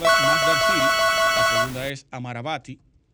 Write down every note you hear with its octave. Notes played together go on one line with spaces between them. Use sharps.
E5 C#6 F#6